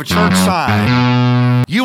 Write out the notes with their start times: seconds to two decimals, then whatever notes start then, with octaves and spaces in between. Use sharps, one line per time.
0.11 F2
0.30 F#2
0.68 G#2
0.86 B2